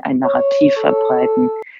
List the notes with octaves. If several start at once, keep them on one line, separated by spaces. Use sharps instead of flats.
C#5
A4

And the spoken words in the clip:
ein Narrativ verbreiten,